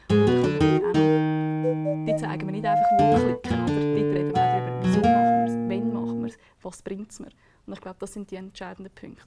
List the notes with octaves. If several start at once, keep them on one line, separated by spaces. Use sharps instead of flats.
G#2 G#3
G#4
B2 B3 F#4
D3 D4
D#3 D#4
F#4
G#4
D#3 D#4 A#4
B4
D5
D#5
F5
D3 D4
A#3
B2 B3
B3
A#2 A#3
D3 D4
B2 B3 F#5
F#3
G#3
A#2 A#3 F5